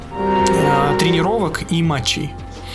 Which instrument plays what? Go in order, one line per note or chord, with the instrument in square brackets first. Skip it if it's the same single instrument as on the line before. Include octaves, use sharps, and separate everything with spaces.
[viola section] G3 C4 F#4 G4 A#4 A#5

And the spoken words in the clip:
э, тренировок и матчей.